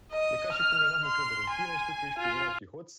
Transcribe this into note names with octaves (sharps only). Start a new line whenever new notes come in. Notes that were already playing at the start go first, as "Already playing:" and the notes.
D#5
F6
C6
G#5
F4